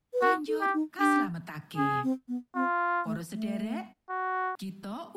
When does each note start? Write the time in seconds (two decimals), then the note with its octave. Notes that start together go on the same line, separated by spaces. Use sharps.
0.14 B4
0.22 F#4 A#4
0.48 A4
0.61 G4
0.74 D#4
0.99 D4 G4
1.77 C#4 G#4
2.03 C4
2.28 B3
2.55 C4 F4
3.06 A3
3.32 A3
4.09 F#4